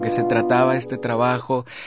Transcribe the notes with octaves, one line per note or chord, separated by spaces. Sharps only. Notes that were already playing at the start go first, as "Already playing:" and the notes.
Already playing: B2 B3 D4 F4
B2 B3 D4 G#4 B4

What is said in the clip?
que se trataba este trabajo